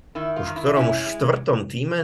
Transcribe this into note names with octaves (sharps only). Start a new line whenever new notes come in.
D#3 E4
F4
D#3
E4
C#4 E4
G#3